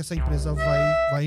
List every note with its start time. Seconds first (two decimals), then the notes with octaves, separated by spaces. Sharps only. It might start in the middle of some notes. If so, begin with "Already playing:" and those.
0.17 C2
0.58 E5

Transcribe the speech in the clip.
essa empresa vai, vai